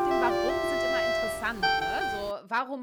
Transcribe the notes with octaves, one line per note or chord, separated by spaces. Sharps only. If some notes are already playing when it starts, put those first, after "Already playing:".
Already playing: D4 F4 G4
E5
D5
E5
A4 G5
G5
G5